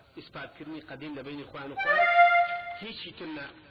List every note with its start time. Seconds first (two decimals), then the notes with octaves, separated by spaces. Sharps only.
1.78 G5
1.85 D5
1.92 D#5
1.99 F5